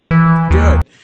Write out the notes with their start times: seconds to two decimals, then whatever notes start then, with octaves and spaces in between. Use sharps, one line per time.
0.11 E3
0.51 D#2